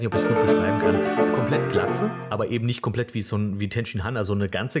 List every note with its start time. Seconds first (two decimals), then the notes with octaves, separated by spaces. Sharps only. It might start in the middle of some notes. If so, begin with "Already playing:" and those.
0.12 F3 A3 D4
0.24 A#4
0.36 A4
0.47 F3 A3 D4
0.82 F3 A3 D4 G#4
0.94 G4
1.05 F#4
1.17 F3 A3 D4 F#4
1.35 E4
1.52 C3 F3 A#3 G4
1.64 G4
1.75 G#4
1.82 F4
1.87 C3 F3 A#3 F#4
1.98 F4